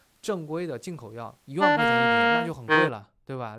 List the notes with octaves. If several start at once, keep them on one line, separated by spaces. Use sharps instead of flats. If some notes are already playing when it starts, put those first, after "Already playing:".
D4
A#3
D#3